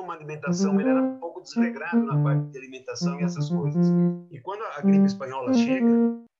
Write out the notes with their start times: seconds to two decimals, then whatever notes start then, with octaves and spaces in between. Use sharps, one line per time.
0.46 F3
0.59 G3
0.71 G3
0.83 C4
1.56 A#3
1.92 A#3
2.10 D3
3.01 F3
3.20 F3
3.37 D3
3.50 F3
3.62 D3
3.74 F3
4.83 G3
5.46 C4
5.55 A#3
5.68 C4
5.80 A#3